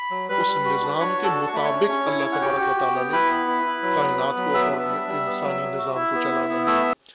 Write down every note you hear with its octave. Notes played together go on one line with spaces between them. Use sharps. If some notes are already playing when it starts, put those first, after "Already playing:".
Already playing: B5
F#3
G3 B4 B5
G3
F#4
D4
D4 C#5 C#6
F#4
A4 A5
D4
C#6
A3 B5
C#5 C#6
C#4
C#4
E4
C#4
F#5
F#4 G4 G5
F#4
F#4
B3
E4 B4 B5
B3
E4
E4
F#3
B3
B3
F#3
B3 E5 E6
D4
G3
G3
B3
F#3
F#3
F#4
E4
B3
E4
B3
A3 E5 E6